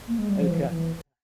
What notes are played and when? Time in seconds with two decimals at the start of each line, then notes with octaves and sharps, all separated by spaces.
0.08 A#3
0.18 G#3
0.29 G3
0.40 F3
0.50 E3
0.70 E3